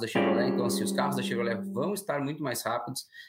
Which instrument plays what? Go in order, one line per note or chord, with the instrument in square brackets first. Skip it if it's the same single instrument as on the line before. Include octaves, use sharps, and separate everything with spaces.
[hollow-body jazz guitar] G3 G#3 C4 C#4 F4 G4